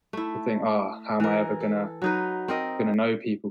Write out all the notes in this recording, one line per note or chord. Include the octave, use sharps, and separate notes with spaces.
A3 E4
E3 A#4
A4
F#3 D#4 B4
C4 A#4 D#5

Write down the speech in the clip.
to think, oh, how am I ever gonna gonna know people?